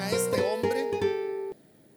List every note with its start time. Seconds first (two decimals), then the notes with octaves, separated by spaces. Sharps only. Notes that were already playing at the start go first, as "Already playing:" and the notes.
Already playing: B2 F#3
0.12 A#4 C5
0.33 C5
0.38 A4 B4
0.63 G#4 A#4
0.93 G#4
1.01 G4 A4